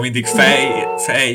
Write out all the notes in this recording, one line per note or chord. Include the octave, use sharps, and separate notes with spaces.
F#3 A4 A#4 A5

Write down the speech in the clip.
mindig fej, fej